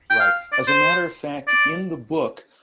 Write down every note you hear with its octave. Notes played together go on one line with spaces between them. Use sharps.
G5
F5
D5
C5
D5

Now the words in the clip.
Right. As a matter of fact, in the book,